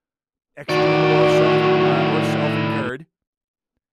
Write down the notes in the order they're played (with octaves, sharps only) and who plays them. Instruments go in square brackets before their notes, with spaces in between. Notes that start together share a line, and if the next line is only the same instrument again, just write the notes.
[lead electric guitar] A2 D5 [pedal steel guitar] D#3 [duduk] F#4